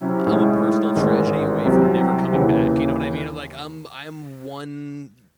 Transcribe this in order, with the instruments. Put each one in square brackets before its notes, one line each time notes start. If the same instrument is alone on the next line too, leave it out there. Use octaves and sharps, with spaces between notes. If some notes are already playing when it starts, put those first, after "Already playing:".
Already playing: [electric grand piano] C3 F#3 C#4 E4
A2 G#3 D#4
A1 G#2 D#3 G#3
C2 C3 F#3 C4
D#2 C#3 E3